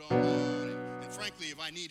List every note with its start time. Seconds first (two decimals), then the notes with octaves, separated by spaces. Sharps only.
0.10 B2 F#3 B3 D4